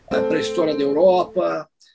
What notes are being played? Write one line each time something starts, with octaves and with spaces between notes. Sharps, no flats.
A3 C4 A4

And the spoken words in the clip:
para a história da Europa,